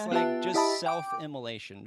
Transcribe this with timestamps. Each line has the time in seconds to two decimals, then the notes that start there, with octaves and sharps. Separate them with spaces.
0.11 B3 F4 G4 E5 A5
0.54 E4 G4 D#5 E5 A5 B5
0.86 G5 D6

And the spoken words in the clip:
It's like just self-immolation.